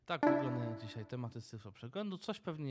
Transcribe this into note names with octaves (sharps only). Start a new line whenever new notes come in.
D4 E4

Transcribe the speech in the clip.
Tak wyglądają dzisiaj tematy z Tyflo Przeglądu. Coś pewnie